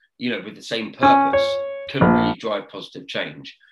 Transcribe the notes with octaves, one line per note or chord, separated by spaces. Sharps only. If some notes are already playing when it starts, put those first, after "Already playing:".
C#4
C#5
A#1